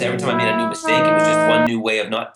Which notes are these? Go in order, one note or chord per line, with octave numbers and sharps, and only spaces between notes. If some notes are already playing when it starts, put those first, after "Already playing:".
Already playing: A#2 F#3
E4
A2 E3 D#4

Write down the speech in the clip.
Every time I made a new mistake, it was just one new way of not